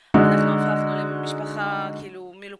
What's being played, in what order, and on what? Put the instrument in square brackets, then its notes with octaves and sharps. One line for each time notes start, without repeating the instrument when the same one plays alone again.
[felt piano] D3 G#3 D#4 F#4